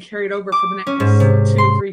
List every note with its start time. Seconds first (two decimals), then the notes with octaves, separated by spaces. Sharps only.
0.52 D6
0.87 C#4
1.00 G#2
1.20 C3
1.58 C6